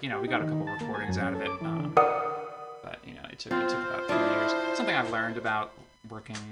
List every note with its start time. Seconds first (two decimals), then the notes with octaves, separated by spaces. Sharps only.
0.13 G4
0.28 D#4
0.41 D#3
0.67 A5
0.81 A#3
0.94 G#5
1.08 F#2
1.21 C#4
1.35 A4
1.47 D6
1.61 E3
1.79 D3
1.97 A#4 D5 F#5 D#6
3.51 C4 F4 C5
4.09 D4 E4 F4 D#5